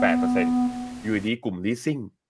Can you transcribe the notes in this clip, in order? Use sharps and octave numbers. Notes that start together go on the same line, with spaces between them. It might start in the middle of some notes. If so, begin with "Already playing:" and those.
Already playing: B3